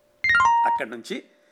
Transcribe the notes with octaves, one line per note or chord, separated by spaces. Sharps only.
C7
A#6
F6
C6
A#5